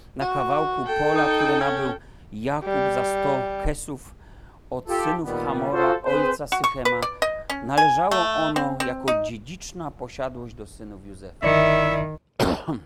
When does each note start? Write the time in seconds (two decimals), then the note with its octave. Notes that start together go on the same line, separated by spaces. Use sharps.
0.21 F#4
0.84 A4 G5
1.15 D#4
1.61 C#4
2.63 G3
4.88 F4 G4 A4
5.24 A#2 D#3 G3 B3
5.72 F4 F#4 A4 C5
6.04 C4 G#4 B4 C5
6.52 F#4
6.64 C#6
6.85 B4
7.02 D5
7.22 D#5
7.50 C#4
7.77 G#5
8.11 A3
8.56 C4
8.80 C4
9.08 D#4
11.43 G1 D#3 E4 D5 E5 C#7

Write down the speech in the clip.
na kawałku pola, które nabył Jakub za sto kesów od synów Hamora, ojca Sychema, Należało ono jako dziedziczna posiadłość do synów Józefa.